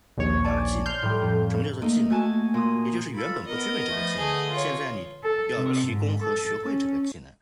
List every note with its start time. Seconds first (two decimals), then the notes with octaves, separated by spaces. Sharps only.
0.17 A#1 D#2 C#5
0.44 D5 G#5 A5
0.86 C6 F6 G6
1.02 A2 G3
1.22 F2
1.81 A3 A#3 D#4
2.10 A3 F#4 G#5 A5
2.54 A#2 D#6
3.15 F4 A4 B5
3.46 B3 A#4 B4 D#5
3.88 F3 A3
4.17 D3 A3 G#4
4.50 F4 C#5
5.23 A4
5.56 C3
5.88 G#2
6.24 A4
6.64 C#4